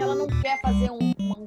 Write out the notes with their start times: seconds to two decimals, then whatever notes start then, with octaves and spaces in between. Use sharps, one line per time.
0.01 G4
0.29 D#2 A#2
0.45 C7
0.64 C#2 G3
1.01 F3 B3
1.19 G3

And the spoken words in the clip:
ela não quer fazer um, um